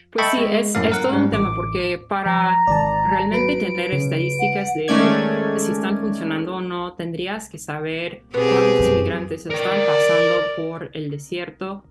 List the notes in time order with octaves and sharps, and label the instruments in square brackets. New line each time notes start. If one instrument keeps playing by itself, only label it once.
[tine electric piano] D#5 E5 G5 A5 B5 C#6
G#3
F#2 A2 A#3 F5
A#4 F#5
G#2 G3
A1 D6
[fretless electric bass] F3 [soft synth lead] A#5
[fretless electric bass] G#1 D#3 [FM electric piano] D5 A5
[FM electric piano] F#3 B4 [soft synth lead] D7
[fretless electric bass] C#3
[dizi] F#5
[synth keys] D#3 G#3 A3 C#4 D5 G#6
[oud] B2 B3 [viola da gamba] C4 G4 G#4
[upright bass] F#2
[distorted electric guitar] A#4 G5 [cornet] D5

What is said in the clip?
Pues sí, es, es todo un tema porque para realmente tener estadísticas de si están funcionando o no, tendrías que saber cuántos migrantes están pasando por el desierto